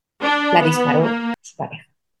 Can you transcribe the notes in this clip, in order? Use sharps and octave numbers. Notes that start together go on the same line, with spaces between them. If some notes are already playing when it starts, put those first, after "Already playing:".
D4
B3
A#3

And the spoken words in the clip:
la disparó su pareja.